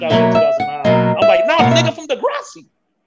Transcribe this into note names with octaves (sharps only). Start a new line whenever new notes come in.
B2 F#3 A#3 E5
E5
F#5
B2 F#3 A#3 D#5
E5
B2 F#3 A#3 F#5
E5